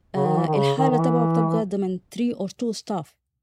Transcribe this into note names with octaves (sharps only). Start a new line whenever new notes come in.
C#3
D#3
E3
D#3
C#3
D#3
D#3
E3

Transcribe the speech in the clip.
الحالة تبعه بتبقى ضمن 3 or 2 staff